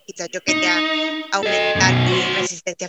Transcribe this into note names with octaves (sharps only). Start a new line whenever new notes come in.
D#4
A4 D#5
F#2 B2
F#4 C5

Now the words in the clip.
quizás yo quería aumentar mi resistencia